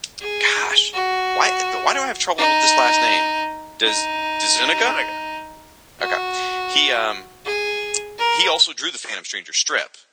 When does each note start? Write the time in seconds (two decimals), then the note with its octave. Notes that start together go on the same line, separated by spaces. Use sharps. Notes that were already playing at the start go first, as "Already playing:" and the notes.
0.21 G#4
0.94 F#4
2.38 D#4
3.83 D#4
6.01 F#4
7.45 G#4
8.18 A#4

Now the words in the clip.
gosh, why why do I have trouble with this last name? Does DeZuniga? Zuniga. Okay, he um he also drew the Phantom Stranger strip,